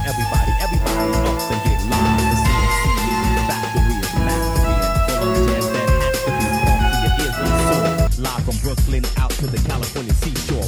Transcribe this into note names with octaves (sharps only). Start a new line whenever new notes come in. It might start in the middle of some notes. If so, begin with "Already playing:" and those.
Already playing: G#5
A5
A2 E3
A5
A2 F#3 A5
C6
A2 F#3 A5
G#5
F#2 E3
E5
A2 F#3 C#5
C5
A2 F#3 G#5
F#5
E2 C#3 E3 E5